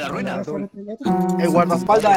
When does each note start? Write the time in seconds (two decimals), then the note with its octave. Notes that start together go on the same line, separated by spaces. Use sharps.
1.05 F3 F#3 F#5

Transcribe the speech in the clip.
la ruina. el guardaespaldas